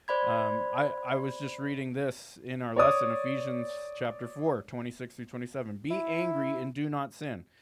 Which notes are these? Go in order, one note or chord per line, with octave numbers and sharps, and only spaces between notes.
C5 D5 B5 G#6
C#5 D5 D#6
E4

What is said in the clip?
um, I, I was just reading this in our lesson, Ephesians chapter 4, 26 through 27. Be angry and do not sin.